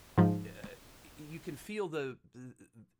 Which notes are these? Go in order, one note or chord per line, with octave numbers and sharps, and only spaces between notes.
G#2 F3